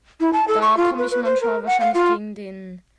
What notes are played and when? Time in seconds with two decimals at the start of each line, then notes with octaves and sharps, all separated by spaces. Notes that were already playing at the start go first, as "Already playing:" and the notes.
0.20 E4
0.33 A5
0.48 A4
0.62 C#6
0.77 F4
0.98 B4
1.11 B4
1.25 C5
1.41 A#4
1.67 F#5
1.80 F5
1.94 F4